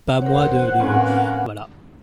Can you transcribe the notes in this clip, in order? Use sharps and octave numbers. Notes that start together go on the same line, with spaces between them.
A#4 C5 C#5 F#5
A2 A#3 C4 C#4 B4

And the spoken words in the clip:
pas à moi de, de voilà.